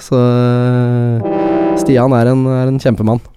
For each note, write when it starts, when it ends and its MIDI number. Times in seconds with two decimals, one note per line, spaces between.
1.21 1.99 52
1.21 1.99 54
1.21 1.99 55
1.21 1.99 63
1.21 1.99 64